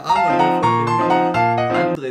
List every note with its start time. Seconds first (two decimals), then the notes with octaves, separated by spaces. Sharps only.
0.09 A#5
0.15 F5 A5
0.27 F3 C4 D#4
0.39 F#5 A#5
0.63 A#2 A#5 C#6
0.87 A5 C6
0.99 F3 C4 D#4
1.10 F#5 A#5
1.34 A#2 F5 A5
1.57 D#5 F#5
1.70 F3 C4 D#4 F5